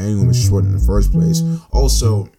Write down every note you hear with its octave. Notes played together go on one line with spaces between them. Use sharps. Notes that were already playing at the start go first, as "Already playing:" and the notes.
B2
G2
A#1
F#1
E3
G#1
G#2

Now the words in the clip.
anyone was short in the first place. Also,